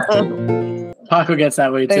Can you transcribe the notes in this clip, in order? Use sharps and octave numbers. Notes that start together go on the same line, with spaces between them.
F3 G4 A#4
A#2
F4 A4
F3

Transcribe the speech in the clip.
Yeah. Paco gets that way too.